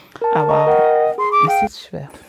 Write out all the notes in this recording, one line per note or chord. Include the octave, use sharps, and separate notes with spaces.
A#4 A5
D#5 A#5 C#6
A#4 F#5 G5
G#4 C6
D6
F5 G5